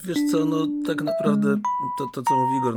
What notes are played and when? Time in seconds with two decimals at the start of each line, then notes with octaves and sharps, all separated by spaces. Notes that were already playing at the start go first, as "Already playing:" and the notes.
0.16 D4
1.07 E5
1.26 G#3
1.65 B5
2.27 A#5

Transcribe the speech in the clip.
Wiesz co, no tak naprawdę to, to co mówi Igor,